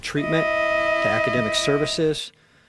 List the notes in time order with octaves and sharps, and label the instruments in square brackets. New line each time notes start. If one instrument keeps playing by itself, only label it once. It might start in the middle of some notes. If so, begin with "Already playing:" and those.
[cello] E4 D#5